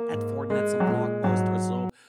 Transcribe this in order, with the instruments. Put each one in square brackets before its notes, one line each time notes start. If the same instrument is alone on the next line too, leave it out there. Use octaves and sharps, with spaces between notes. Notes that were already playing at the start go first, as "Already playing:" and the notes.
Already playing: [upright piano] A#3
[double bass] G#2
[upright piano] G#3
F#3
[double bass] A#2 [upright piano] G#3
[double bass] G#2 [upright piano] F#3